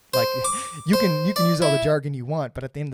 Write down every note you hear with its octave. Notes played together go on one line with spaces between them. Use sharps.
C5
D6
C5
D5
E4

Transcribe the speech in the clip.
Like you can you can use all the jargon you want, but at the end of